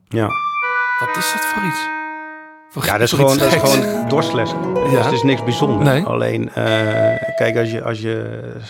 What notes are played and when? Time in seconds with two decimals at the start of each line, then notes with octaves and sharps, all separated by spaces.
0.29 D6
0.63 B4
1.08 D#4
3.40 E4
3.61 G#3
3.94 A#2
4.19 E3
4.47 F#2
4.64 F#3
4.76 B4
4.95 A#4
5.32 E3
5.59 G#3
6.67 E5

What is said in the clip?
Ja. Wat is dat voor iets? Ja, dat is, gewoon, dat is gewoon dorstlessen. Ja. Dus het is niks bijzonders. Nee. Alleen, eh, kijk, als je, als je